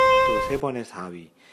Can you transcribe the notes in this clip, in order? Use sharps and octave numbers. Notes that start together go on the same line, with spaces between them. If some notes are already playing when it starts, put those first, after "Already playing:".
Already playing: C5